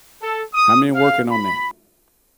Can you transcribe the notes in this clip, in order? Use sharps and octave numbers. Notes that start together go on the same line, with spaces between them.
A4
D#6
F5
B5